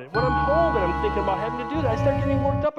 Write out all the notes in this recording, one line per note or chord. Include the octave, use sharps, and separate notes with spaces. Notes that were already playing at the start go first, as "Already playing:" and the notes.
C#2 D3 D#3 E4 A#4 G#5 C#6 F#6
D1 A#1 F#2 C#4 D5